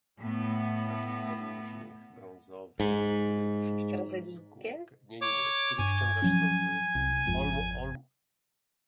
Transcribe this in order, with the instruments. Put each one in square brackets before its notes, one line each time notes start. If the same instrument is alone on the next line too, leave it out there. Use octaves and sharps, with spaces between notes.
[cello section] A2 B3
[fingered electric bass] G#2
[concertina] C#5 D6
[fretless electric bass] G2 [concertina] G#5
[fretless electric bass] F3 F#3 C#4
C2
G#1 F2